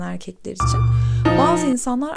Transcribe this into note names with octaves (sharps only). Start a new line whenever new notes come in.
C#2 A#2 D6
F3 D#4 A#5 D#6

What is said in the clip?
erkekler için bazı insanlar